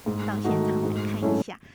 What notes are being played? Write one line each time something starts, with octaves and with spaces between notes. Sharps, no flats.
G#2
D#3 A3 D#4 F#4
G#2
F#3 A3 C#4 E4